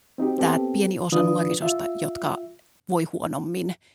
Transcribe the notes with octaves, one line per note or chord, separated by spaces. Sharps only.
C4 D#4 F#4 G4
B3 C4 G4 A4
D#3 F3 D4 F4 B4 D#6
F4 E5